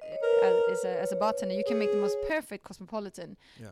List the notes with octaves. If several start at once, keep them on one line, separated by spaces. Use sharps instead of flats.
D#5
C#5
A#4 B4
C#5
G#4 C#5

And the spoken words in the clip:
as, as a as a bartender. You can make the most perfect cosmopolitan, Yeah.